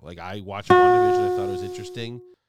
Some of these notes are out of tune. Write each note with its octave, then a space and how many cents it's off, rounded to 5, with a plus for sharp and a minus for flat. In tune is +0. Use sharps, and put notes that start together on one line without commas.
F#4 -35